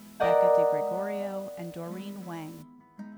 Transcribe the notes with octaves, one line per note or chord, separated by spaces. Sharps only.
A#4 D5 D#5 F#5 G5